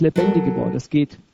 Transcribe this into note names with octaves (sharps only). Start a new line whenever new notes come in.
F#3 A4 A#4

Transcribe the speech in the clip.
lebendige Wort, das geht